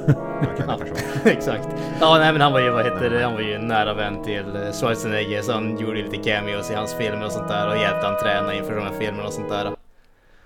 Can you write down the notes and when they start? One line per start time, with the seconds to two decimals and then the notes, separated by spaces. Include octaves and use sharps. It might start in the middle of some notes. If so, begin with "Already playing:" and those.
Already playing: C#2 C#3 E3
0.12 A#3 C#4
0.60 D#2 C#3 E3
1.07 E4 G#4
1.54 D#2 C#3 E3 E4 G#4
2.01 G#4 B4
2.49 F#2 D#3 B4 D#5
2.96 A#4 C#5
3.44 D#2 D#3 E4 G#4
3.92 C#4 E4
4.38 G#2 E3 E4 G#4
4.86 A#4 C#5
5.33 G#2 E3
6.28 E2 B2 B4 D#5
7.23 F#2 E3 B4 D#5
8.18 F#2 D#3
8.66 A#4 C#5
9.13 D#2 D#3 G#4 B4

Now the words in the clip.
två. Kanske var. Exakt. Ja, nej men han var ju, vad heter Nej, det, han var ju en nära vän till eh, Schwarzenegger så han gjorde lite cameos i hans filmer och sånt där och hjälpte han träna inför de här filmerna och sånt där.